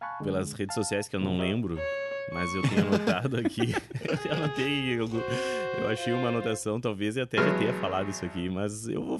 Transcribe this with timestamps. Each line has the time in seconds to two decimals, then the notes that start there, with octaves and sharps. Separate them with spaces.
0.01 F5 G#5 A5 B5 C#6 F#6
0.20 D3 G#3
0.69 F5 A5
1.20 A2 C3 F3
1.39 G4 A#4 C#5 D#5 E5
1.77 C#5
2.33 C#6
2.73 G#3
4.16 G#4
5.12 F#4 C5
5.97 F4 C5
7.37 A1 F#3 G#3 B3 F6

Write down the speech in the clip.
pelas redes sociais que eu não lembro, mas eu tenho anotado aqui. eu anotei, eu, eu achei uma anotação, talvez eu até já tenha falado isso aqui, mas eu vou